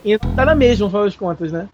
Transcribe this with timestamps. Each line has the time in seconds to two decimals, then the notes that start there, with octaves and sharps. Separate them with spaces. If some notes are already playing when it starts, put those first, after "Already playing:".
0.23 E1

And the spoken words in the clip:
E não dá na mesma, no final das contas, né?